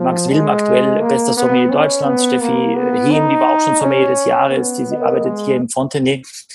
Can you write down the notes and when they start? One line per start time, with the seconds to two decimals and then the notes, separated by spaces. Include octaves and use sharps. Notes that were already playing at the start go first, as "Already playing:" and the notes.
Already playing: F3
0.31 G#3
1.01 A#3
1.37 B3
1.71 C#4
2.06 B3
2.41 A#3
2.76 B3
3.11 D#4
3.81 C#4
4.50 B3
5.21 G#3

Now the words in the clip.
Max Wilm, aktuell bester Sommelier Deutschlands, Steffi äh, Hehn, die war auch schon Sommelier des Jahres, die arbeitet hier im Fontenay,